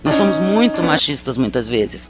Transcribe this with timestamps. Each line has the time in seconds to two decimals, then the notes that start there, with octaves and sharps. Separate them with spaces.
0.07 D4
0.11 C#4 D#4
0.74 D4
0.82 B3 C#4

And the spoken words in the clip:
Nós somos muito machistas muitas vezes.